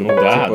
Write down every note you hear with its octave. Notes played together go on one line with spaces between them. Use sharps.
C#5
B4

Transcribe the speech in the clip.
Ну, да, типа...